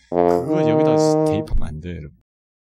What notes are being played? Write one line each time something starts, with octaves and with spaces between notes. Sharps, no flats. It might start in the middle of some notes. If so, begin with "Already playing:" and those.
F2
D#3